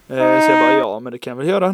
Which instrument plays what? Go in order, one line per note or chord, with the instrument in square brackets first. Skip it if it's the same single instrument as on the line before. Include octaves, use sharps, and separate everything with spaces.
[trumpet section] D#4 D#5